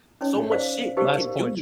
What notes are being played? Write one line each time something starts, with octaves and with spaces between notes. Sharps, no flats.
C#4 D#4 C#5
C5 D5 F5
D#4 G4 A#4 C5 D5 F5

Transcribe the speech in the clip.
so much shit you Last can point, do.